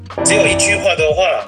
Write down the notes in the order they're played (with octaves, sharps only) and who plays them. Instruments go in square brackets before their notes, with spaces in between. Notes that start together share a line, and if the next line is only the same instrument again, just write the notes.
[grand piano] F2 C3 E3 [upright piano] D5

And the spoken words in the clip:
只有一句话的话，